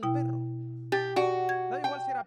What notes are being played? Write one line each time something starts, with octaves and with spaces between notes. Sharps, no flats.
B2 E4 G5
G4 A6
F#4 D5 F#5
G#6
G5